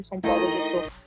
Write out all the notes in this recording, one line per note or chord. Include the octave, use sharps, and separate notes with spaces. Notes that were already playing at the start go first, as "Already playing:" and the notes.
D#3 A3 E4 D#5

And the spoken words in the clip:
o São Paulo. Hoje eu sou